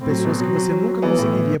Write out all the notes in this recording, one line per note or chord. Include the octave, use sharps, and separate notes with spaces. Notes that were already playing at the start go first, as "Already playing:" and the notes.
Already playing: A2 C4
F#3
B2
F#3
F#3
F#3
F#3
E3 B3
A2
E3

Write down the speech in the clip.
pessoas que você nunca conseguiria